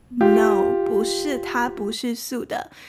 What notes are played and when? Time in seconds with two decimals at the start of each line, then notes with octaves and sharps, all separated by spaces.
0.21 F4 G4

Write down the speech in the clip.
No，不是，它不是素的。